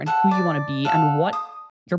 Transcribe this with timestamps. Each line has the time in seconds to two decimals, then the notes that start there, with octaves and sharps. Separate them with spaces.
0.06 A4 F#5
0.31 D5
0.85 A4 F5 F#5
1.33 D#6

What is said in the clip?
and who you want to be and what your